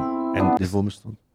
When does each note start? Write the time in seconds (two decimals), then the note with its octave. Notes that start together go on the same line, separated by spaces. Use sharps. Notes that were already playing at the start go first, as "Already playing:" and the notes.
Already playing: C4 E4
0.39 B3 D4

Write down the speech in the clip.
En die voor me stond.